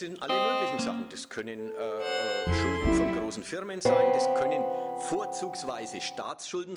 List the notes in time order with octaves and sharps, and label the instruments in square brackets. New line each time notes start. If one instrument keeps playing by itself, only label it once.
[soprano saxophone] C4 [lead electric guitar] D#5
[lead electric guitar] A#3 C#4
[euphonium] A4
[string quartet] C5 F#5
[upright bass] F2 [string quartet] E4 G#4 C6
[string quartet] F#3 G3 [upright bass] C4 C#4 [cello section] E4
[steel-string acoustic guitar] C#3 F3 B3 C4